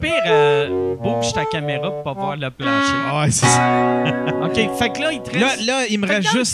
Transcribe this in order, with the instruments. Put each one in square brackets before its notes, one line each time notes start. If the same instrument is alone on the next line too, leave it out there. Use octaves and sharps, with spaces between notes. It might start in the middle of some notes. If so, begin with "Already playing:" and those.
[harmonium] E5
A4
F#2
A#2
A4
D3
G3
[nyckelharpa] C#4
[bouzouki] B2 C#4 F#4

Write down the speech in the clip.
pire, euh, bouge ta caméra pour pas voir le plancher. Ouais, c'est ça. OK, fait que là, il te reste... là, il me Fait que reste dans juste.